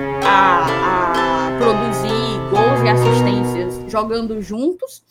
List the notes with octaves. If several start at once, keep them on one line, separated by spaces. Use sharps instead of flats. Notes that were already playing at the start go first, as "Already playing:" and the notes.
Already playing: C#3
B4 E5 G5
C3 E4 A4 D5 F5
C5 E5 A5
D#4 G#4 C5 D#5
E4 A4 D5
B2 A4 C5 D#5 G#5
D#4 G4 A#4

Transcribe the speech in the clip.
a, a produzir gols e assistências jogando juntos,